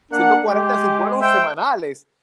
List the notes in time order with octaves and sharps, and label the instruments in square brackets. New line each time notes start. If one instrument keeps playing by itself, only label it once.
[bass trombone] A#3 [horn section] D4 F#5
[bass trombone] G#3 [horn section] G4
[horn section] C5 E5 G5